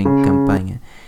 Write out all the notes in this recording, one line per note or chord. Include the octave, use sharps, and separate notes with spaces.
C#3